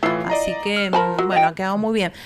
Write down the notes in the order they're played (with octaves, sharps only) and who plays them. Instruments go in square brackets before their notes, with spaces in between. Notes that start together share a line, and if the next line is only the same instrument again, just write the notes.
[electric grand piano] A2 E3 C7 [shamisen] E4 F4
[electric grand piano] D5 D#5 A#5
F6
[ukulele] F4 A#4 [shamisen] C5 A5 B5
[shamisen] F#3
[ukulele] D#5 G5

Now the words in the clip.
Así que, mm, bueno, ha quedado muy bien.